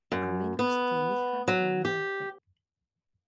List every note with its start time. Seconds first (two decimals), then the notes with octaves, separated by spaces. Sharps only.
0.12 F#2
0.59 B3
1.48 F#3
1.85 G4